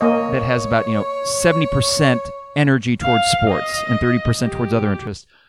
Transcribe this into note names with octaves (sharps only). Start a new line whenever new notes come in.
A#3 C#5 D#5
F5
D#5
G4